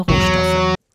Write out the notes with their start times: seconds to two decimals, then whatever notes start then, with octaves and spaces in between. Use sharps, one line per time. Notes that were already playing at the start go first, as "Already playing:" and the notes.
0.08 E2 F#3